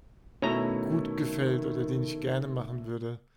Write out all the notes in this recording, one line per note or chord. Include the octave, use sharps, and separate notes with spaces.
B2 D#3 A3 C#4 E4 C#5 A#5